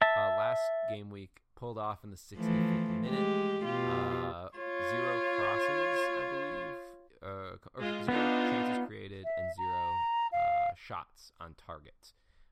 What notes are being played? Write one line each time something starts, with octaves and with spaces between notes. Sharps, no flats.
E5 A5
E3 F3 A3
G#3 G4
B2 F4 G4
F4 C#5
G#3 F4
B3 D4 D#4 F4
E5
A#5
F5